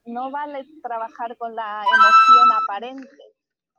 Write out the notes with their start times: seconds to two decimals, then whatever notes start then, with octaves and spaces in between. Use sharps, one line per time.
1.86 B5
1.92 G6
1.99 E6